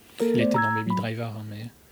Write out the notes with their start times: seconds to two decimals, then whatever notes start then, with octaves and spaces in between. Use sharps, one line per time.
0.20 A#3 A4 A#4
0.37 A3 B3 C5 D5
0.54 A#5 E6 G#6
0.87 F#3 B5